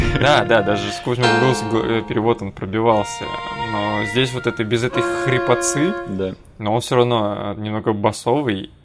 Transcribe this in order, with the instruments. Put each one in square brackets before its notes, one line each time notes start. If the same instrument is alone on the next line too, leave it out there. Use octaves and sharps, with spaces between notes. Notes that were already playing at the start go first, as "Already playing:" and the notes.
[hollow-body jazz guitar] A#2 D#3 [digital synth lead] F4
[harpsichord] G#2 F4 A4 G5 A5
[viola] A#4 F5
[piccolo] C6
A#5
B6
F6
[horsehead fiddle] F4 C#5